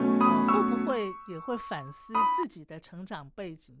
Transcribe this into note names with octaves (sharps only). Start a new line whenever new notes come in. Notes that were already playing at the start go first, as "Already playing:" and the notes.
Already playing: B2 F#3 A3 C#4
B5 D#6
C#6 E6
B5 D#6